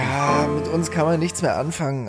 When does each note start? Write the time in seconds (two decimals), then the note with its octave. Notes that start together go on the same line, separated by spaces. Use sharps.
0.20 D6
0.26 F2 D3 F3 A3 C6